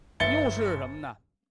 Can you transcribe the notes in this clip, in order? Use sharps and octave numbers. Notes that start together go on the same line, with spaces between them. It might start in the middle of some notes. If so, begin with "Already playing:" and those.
G1 E5 A6 C#7 G7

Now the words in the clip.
又是什么呢？